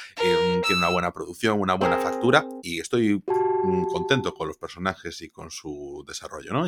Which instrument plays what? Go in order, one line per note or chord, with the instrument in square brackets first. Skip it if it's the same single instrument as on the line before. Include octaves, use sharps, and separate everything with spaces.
[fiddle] A#4
E6
[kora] C4 G#4 A#4
[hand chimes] F#4 G4 A5